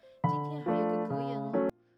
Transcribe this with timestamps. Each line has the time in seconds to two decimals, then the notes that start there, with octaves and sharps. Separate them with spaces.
0.24 D3 B5
0.66 F3 A3 D4
1.10 C#3
1.53 F#3 A3 C#4